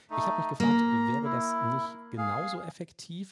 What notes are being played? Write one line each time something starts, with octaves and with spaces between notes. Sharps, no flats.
A3 D#4
A#3 A#5
E4
G#4 F5